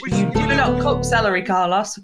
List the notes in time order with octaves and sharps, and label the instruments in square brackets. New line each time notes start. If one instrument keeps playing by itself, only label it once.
[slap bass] C3 D#3 [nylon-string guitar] A#3
[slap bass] D1 [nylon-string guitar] C#3 A3 A4
[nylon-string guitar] B3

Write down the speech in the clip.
Which- you do don't- not cook celery, Carlos.